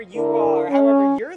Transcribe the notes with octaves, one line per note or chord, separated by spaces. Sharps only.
D3 E4 A#4
C#4